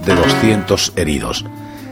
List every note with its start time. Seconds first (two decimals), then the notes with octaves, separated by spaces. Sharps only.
0.10 C3
0.16 B2
0.23 C#3
0.30 F#3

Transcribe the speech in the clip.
de 200 heridos.